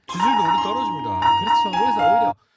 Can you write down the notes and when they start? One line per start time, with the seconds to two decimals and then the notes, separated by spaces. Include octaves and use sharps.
0.09 C6
0.20 A#5
0.27 G#5
0.33 A#5
0.45 A#5
0.58 C6
1.22 A#5
1.47 A#5
1.73 G#5
1.99 F5